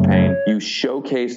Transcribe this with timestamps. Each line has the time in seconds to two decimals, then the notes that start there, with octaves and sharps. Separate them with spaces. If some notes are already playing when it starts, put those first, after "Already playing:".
Already playing: F#2 C#3 F#3 A3
0.10 C#5